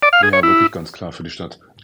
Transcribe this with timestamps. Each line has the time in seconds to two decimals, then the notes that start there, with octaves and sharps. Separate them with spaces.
0.03 D5
0.13 F5
0.23 G#4
0.33 C#5
0.43 E4